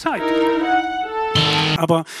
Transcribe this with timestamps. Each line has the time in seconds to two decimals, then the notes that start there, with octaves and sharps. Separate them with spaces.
0.15 D#4 E4 A#4
0.64 F#5
1.04 A4
1.36 D#3 C6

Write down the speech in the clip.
Zeit. Aber